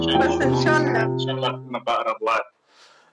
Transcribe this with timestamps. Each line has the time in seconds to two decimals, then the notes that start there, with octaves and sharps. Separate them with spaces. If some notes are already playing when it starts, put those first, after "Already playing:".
Already playing: E2
0.15 F3 G5
0.41 C3
0.66 F3
0.94 C3